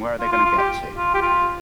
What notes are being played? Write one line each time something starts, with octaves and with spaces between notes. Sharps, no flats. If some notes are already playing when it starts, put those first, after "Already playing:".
F4
F4
F4
G4
F4
G4
F4